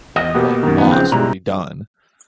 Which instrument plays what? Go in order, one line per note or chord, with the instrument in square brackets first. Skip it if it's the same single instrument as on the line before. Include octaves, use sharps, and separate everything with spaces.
[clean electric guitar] E2 D#5
[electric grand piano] B2 A#3 G4 [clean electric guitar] B3
[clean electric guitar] F#2 D#3
[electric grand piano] F3 B3
[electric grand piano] C#3 F#6 [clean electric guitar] F3 C4
[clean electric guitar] B2 E4 A#5 [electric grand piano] G3 G#3